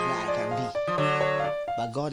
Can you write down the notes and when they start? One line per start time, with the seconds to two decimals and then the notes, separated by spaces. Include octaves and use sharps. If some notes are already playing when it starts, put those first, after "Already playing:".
Already playing: F3 G#3
0.28 D5
0.51 F5
0.75 D5
0.87 F3
0.98 D3 F#3 C#5
1.21 C#5
1.39 F5
1.44 D5
1.68 F5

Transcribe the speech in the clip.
is where I can be. But God